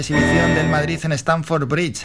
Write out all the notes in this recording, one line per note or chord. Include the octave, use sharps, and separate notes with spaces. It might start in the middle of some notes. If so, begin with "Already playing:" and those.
E2 B2 D4 A#6